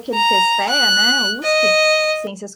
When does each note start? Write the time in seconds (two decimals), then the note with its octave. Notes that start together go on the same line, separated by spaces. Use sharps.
0.14 A#5
0.70 F#6
1.43 D#5